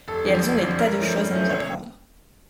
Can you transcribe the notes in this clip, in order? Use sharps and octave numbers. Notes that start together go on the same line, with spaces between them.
F1 A4
F2 D3 F3
F1
F2 D3 F3
G2 A#4
F3 A3 C#4
G2
F3 A3 C#4
E1 C#5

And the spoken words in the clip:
et elles ont des tas de choses à nous apprendre.